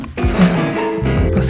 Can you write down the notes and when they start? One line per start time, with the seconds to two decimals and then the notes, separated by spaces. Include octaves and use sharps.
0.17 G3 B3 F4 F#4
0.34 G#2 F#3 G#3 A3 B3
0.54 F2 A#2 A#3 C#4 E4 D5
0.73 G#3 E4 A4 A#5
1.05 B2 E3 G3 G#3 A#3 C4